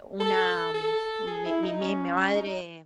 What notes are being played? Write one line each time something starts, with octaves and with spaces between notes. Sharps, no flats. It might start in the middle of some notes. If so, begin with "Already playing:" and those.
A4
A4
G#4
E4
D#4
C#4
D#4